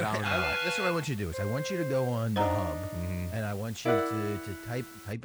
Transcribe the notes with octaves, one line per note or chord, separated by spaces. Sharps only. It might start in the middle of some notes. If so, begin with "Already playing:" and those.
B4 F5 G#5 A5 C#6 F6
C5
D4 D#4 C5 F#5 A#5
E4 A#4 D5 E5 F#5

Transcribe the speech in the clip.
get on with I- my I- life. That's what I want you to do. Is I want you to go on the hub, Mm-hmm. and I want you to to type type